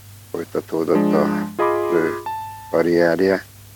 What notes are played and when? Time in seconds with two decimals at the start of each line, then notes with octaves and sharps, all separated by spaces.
0.95 F3 G#3 D4
1.59 F4 G#4 D#5 B5 C6 D6
2.26 A5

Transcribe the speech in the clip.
folytatódott a ő karrierje.